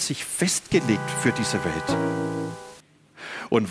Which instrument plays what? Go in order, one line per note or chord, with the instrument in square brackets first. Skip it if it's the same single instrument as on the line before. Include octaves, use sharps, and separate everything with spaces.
[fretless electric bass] C#3 E3 G3 [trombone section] G#3 G4 B4
[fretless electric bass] A2 E3 C4 [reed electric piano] C#4 E4 A#4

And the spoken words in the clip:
sich festgelegt für diese Welt. Und